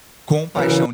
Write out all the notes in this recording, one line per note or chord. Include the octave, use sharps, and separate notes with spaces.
F#2 C#3 E3